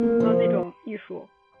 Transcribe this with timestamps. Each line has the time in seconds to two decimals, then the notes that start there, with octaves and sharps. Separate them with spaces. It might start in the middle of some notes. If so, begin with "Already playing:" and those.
Already playing: A#3
0.20 F3